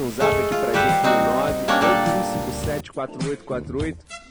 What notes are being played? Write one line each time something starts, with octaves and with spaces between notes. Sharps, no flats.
G#3 A3 G#4 A4
F4
G3 G4 A4 B4 C5
G3 C4 D#4 F#4
G3 A#3 C#4 D4 A#4 C#5
A#2 G3 A#3 D4 A4 D5